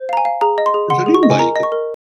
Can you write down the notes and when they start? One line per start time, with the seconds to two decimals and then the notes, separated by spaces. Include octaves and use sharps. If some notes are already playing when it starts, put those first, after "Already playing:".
Already playing: C5
0.09 F5 A#5
0.17 G#5
0.25 F5
0.41 G#4 A#5
0.58 D#5
0.66 C6
0.74 G#4
0.90 F#5 C6
1.06 G#4
1.14 C#6
1.23 D#5
1.30 G#5
1.39 A#4 A#5
1.56 D#5
1.63 C#6
1.72 A#4